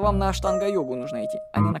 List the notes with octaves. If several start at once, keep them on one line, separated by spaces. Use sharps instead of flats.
B1
D#5
G#2